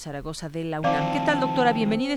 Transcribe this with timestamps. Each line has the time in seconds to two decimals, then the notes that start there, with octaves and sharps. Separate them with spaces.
0.84 D#3 F3 C4 D5 F5 A5 D6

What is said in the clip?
Zaragoza de la UNAM. ¿Qué tal, doctora? Bienvenida a